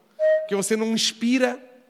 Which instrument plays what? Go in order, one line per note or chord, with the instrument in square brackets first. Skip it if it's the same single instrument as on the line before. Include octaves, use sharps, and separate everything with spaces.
[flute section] D#5